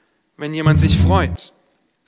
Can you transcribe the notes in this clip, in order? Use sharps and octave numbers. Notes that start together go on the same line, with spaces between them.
D3
F2
G2
E2
F2